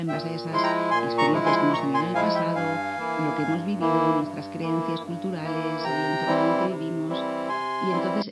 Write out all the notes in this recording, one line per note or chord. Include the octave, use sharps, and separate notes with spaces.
A#2 E5 G5
F3 G#3 E4 C6
G5 A#5
A#2 G#5 C6
A#5 C#6
F3 G#3 E4
G#5 C6
A#2 A#5 C#6
G#5 C6
F3 G#3 E4 F5 G#5
E5 G5
G2 F5 G#5
E3 A#3 E4
G2
E3 A#3 E4
G2
E3 A#3 E4
G2
E3 A#3 E4
C3 G5 A#5
E3 G3 C4 E4
C3
E3 G3 C4 E4
C3 G#5 C6
E3 G3 C4 E4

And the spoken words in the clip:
en base a esas experiencias que hemos tenido en el pasado, lo que hemos vivido, nuestras creencias culturales, el entorno en el que vivimos. Y entonces